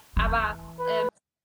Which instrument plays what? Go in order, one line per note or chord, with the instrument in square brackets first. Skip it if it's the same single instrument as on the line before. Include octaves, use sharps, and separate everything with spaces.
[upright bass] E3
[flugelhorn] B4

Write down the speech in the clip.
aber ähm,